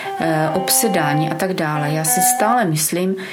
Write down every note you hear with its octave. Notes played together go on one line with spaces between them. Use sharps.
G4
F#4
E4
D#4
C4
C4
B3
C4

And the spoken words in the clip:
e, obsedání a tak dále, já si stále myslím,